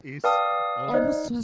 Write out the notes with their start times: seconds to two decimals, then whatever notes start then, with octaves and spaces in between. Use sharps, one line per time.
0.24 B4 D5 F5 G5 A5 D#6
0.94 D#4 C5 D5 D#5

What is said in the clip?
is Om Om, Swastiastu.